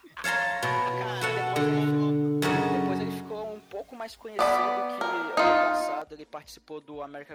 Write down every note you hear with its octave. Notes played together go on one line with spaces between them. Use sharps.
C#5 F5 A5 A#5 C6
B2
F#4 A4 F#5
D3
F#2 C#3 F#4 D#5
B3 D5 B5
A#4
D#4 F4